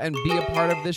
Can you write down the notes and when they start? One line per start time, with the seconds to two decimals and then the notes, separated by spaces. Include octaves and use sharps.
0.14 G#4 C#6 C#7
0.29 G4 B4 G#5 D#6 A#6 G7
0.41 E5
0.54 A5 C7 D7 D#7 G7
0.70 A#6 C7 E7